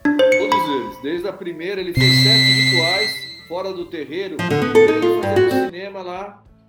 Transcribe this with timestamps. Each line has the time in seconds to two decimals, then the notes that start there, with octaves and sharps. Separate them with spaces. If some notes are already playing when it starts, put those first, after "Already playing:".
0.05 D4
0.19 C5
0.32 C#7
0.52 B5
1.97 C3 B6 C7
4.39 F3
4.50 D3
4.62 B3
4.75 A4
4.88 D#4
5.02 F4
5.23 G2
5.36 F#4
5.51 C4